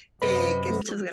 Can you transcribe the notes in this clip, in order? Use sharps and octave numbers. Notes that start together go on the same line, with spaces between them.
F#2 C3 B4 D#5 B5 C6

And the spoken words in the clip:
que, que